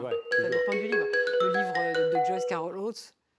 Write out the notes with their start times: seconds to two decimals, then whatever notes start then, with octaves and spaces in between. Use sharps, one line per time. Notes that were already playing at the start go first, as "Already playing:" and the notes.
0.11 A#4
0.31 B4 G#6
0.52 B4 A#6
0.72 G#4 C#7
0.92 G#4 G#6
1.13 B4 G#6
1.27 F#6
1.33 B4
1.40 E6
1.54 F#5 G#6
1.74 F#5 A#6
1.95 B4 F#6
2.15 F#5
2.37 B4